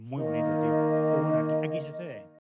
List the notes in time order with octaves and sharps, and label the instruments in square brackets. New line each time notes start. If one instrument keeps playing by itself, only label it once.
[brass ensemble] D#3 A#3 [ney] D#5